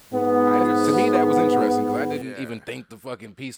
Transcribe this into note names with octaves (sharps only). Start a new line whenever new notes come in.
G#2 B3